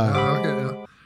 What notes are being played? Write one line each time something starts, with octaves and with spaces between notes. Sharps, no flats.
G#3 G4 C5 F#5 B5 D6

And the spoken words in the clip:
ja. Okay, ja.